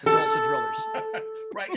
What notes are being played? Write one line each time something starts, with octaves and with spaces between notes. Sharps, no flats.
A4